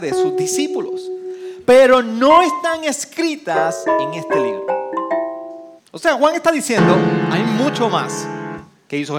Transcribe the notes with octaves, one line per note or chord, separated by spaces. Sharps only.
F#4
C6
F#4 A4 A#4 C#5 E5
E4 G#4 D#5 B5
C#4 G4 D5 A#5 C6
C5 G5 G#5 A#5
E4 C6
E4 F4 E5 G5
D3 E3 F3 G#3 A3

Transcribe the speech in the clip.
de sus discípulos, pero no están escritas en este libro. O sea, Juan está diciendo, hay mucho más que hizo